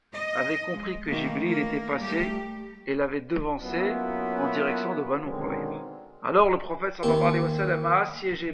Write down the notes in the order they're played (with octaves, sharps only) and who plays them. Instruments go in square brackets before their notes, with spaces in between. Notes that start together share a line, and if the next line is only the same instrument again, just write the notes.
[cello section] D#5
G#3
D#3 E3 A3 A#3
A#3
G3 A3 G4
[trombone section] F#3 A#3 B3 C#4 E4 F4
B2 D3 D#3 G#3 C4 C#4
[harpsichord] D#2 C4